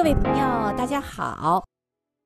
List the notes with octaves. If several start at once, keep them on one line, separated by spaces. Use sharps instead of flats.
G#1 G2
D2 C4 E4 G#4 A#4 G#5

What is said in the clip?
各位朋友，大家好！